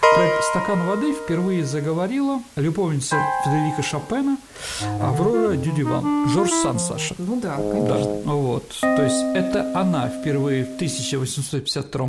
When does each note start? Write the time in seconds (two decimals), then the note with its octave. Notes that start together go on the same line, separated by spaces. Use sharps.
0.03 A#4 D#5 B5 C6
3.11 C5 G5 G#5 B5
4.80 G#2
4.98 G#2
5.12 D3
5.33 F4
5.48 F2
5.66 E3
5.85 D#4
6.01 D4
6.37 F4
6.51 E4
6.74 F3
6.94 D#3
7.56 G#2
8.83 C4 D#5